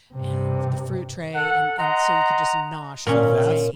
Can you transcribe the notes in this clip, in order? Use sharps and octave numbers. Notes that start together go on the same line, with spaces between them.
G2 C3
A4 F#5
D#5 F#5 A#5 C6
A#2 C#4